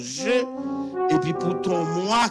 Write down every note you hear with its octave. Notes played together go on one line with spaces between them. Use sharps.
C4
F#2 D3 G3 C#4
F#4
E2 B2 G3 C4 G4
G#4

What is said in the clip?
jeu et puis pour ton moi